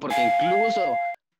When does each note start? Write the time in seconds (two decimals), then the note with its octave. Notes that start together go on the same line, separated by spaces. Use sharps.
0.10 F5 G#5